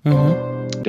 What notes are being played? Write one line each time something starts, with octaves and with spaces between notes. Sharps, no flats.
E2 B2 G3 D4 C5
C5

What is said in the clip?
Mhm.